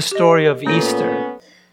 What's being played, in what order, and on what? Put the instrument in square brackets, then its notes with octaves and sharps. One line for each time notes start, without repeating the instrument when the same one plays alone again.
[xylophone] G4 D#5
[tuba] A#2 [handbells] A3 A4 [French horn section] B3 C#4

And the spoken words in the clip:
story of Easter.